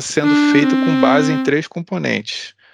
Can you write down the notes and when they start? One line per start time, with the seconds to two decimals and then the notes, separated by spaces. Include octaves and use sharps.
0.24 D4
0.63 C4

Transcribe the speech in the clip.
sendo feita com base em três componentes: